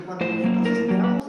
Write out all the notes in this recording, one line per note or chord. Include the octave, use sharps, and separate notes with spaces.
A2 C5
F#3 A#3
A2 A#4
F#3 A#3
B4